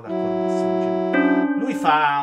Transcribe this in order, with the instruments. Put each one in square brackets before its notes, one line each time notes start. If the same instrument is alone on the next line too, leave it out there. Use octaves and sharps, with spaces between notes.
[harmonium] F#3 E4
[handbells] C#4 D4 C5